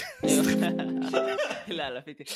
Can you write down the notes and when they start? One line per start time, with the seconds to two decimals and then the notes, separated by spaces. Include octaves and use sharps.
0.23 D#3 F3 G#3 C4
1.13 G4 E5